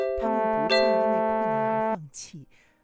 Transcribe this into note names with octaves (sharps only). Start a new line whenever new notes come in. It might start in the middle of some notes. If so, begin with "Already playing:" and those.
Already playing: G4 C5 E5
A3
A3 G4 C5 E5